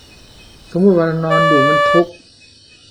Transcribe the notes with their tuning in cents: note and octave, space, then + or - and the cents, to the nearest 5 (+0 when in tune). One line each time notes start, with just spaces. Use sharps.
D5 -20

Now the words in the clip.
สมมติว่านอนอยู่มันทุกข์